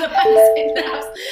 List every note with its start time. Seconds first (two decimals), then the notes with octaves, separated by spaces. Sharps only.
0.15 G5
0.25 A4
0.36 E5